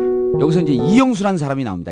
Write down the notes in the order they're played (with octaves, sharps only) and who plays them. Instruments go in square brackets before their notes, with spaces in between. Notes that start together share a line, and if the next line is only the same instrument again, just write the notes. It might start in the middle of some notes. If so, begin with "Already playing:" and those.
Already playing: [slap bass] B3 [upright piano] F#4
[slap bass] D#3
[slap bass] B3 [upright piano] A4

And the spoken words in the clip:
여기서 이제 이영수란 사람이 나옵니다.